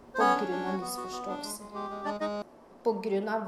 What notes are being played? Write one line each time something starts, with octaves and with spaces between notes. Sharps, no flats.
C5
B3 C#4 C#5
D4
D4
F#4
B3
F#4
B3
D4
G#3
G#3
G4
G#3
G#3 D4 D5
G#3 D#4 D#5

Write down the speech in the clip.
pga. misforståelser. Pga.